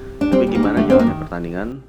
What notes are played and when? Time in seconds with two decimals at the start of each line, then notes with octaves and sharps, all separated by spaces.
0.21 D4
0.32 G3 C4
0.47 D2
0.55 A#3
0.63 D3
0.77 G3 A3
0.90 G2 C4
0.99 A#3
1.07 D#3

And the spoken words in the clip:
Tapi gimana jalannya pertandingan?